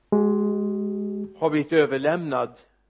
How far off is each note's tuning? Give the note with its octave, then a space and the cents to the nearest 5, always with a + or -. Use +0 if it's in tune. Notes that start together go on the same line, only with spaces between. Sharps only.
G#3 +5 G4 -45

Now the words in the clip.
har blivit överlämnad